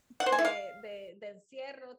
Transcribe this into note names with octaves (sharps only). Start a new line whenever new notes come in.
F#5
C5
G#5
E4
F5